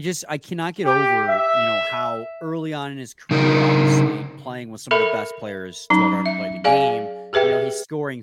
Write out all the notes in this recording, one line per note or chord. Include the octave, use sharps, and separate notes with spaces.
G4
E5
C#3 D#4 A#4
A4 A#4 E5 B5
F#3 C#4 D#4 A#5
E5
G#4 D5 F5 G#5
G4 G#4 B4 E5 G5